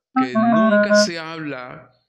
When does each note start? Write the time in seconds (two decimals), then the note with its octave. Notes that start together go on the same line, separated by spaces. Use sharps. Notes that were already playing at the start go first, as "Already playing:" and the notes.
0.16 C4
0.34 A3
0.44 A#3
0.53 A3
0.70 G#3
0.89 G#3